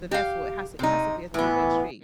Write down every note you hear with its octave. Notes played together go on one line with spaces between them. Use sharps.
G4 F5
C3 D#4
A2 E3 B3